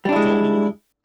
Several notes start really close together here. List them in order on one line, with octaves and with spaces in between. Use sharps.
G3 D4 E4 G#3